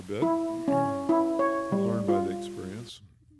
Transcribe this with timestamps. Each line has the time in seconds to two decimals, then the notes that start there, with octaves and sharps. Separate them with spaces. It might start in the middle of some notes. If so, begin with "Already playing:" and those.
0.22 E4
0.68 C#4
1.09 E4
1.39 C#5
1.72 G3
2.09 F4